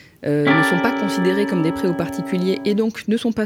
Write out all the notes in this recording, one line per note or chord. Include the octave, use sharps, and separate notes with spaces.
C#4 E4 G4 A4 A#4 D5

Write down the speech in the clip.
euh, ne sont pas considérés comme des prêts aux particuliers et donc ne sont pas